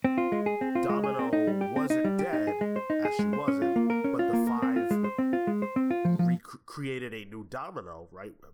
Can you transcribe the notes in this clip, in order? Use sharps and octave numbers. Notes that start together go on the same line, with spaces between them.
C4
F4
G#3
G#4
C4
F4
G#3
G#4
C4
D#4
G3
G4
C4
D#4
G3
G4
D#4
G#4
G#3
C5
D#4
G#4
G#3
C5
C#4
F4
A#3
A#4
C#4
F4
A#3
A#4
C4
F4
G#3
C5
C4
F4
G#3
C5
C4
F4
F3
F3